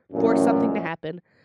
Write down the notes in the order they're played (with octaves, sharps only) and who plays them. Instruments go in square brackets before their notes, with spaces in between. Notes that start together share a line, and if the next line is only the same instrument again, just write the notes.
[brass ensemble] A1 F#2 A#2